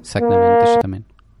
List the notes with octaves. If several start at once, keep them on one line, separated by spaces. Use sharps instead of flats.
A#3